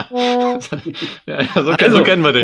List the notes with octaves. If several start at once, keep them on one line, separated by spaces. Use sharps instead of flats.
B3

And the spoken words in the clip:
ja, so, also, so, kennen wir dich.